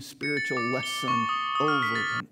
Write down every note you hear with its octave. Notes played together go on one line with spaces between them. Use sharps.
C#7
A6
D6
G7
C#6
D#6
D#6
F6
B6
A6